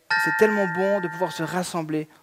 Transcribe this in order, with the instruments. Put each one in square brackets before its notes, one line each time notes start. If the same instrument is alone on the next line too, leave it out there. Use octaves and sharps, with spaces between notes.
[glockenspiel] A5 F6 G6 A6 A#6